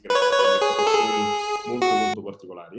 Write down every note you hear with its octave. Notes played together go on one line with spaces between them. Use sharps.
B4
C#5
B4
C#5
B4
C#5
G#4
G#4
A4
G#4
F#4